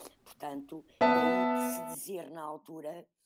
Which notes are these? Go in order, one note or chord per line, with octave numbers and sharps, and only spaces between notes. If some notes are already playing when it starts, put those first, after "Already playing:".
B3 E5 A5